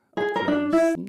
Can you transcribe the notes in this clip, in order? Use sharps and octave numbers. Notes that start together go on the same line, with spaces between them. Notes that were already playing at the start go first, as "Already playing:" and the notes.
G#4
A#4
D4
E4